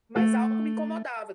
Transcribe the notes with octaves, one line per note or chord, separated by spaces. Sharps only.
A3